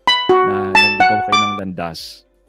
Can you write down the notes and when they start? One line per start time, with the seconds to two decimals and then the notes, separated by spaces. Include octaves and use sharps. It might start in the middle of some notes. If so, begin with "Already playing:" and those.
0.07 B5
0.29 F#4
0.75 A5
1.00 F#5
1.32 D6